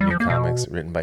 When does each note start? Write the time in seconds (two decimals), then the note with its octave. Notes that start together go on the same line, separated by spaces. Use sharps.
0.01 G3
0.10 F3
0.20 A#3
0.30 B2